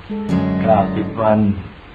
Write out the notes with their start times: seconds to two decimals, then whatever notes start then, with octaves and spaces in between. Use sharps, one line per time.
0.10 G#3 A4
0.29 F#2 D3 F#3 G#3 C#4 D4
0.64 E4 A4 D5
1.19 G#4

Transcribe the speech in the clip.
เก้าสิบวัน